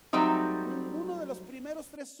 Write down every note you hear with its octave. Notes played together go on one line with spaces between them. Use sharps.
F#3 G3 A3 C4 D#4